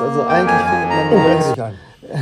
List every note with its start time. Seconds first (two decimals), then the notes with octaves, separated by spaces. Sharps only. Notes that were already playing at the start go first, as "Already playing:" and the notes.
Already playing: A#3
0.29 F2 G5
0.47 G#5
0.66 F2 G#5
0.90 A#5
1.03 D#3
1.15 A#5